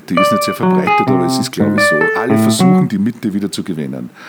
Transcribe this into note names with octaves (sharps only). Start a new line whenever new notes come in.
D5
F#3
G#4
C3
G#2
D5
A4
A2
F#3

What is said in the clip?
Die ist nicht sehr verbreitet, aber es ist, glaube ich, so. Alle versuchen, die Mitte wieder zu gewinnen.